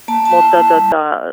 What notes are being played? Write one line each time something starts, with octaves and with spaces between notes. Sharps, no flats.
A#3 A5
A5
E4
G3